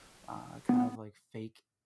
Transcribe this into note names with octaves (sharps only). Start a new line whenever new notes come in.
B3